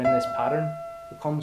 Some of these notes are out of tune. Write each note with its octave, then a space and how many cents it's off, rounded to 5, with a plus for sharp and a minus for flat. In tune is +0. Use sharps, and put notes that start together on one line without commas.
E5 +30